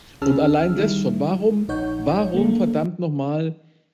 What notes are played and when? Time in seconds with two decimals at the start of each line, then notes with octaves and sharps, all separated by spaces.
0.22 D2 C#4 G#4 A5 E6 F6
0.76 D#3 G3 E4
1.69 A#1 D#4 C#5 F#5 G6
2.34 D3 A3 A#3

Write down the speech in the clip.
Und allein das schon, warum, warum verdammt nochmal